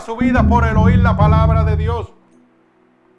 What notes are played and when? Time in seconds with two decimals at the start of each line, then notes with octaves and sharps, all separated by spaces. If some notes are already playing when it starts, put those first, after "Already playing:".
0.21 B3
0.37 D#2 C3 G#3
0.73 A1 D2 G2 F#3
1.20 A1 E2 G#2 D#3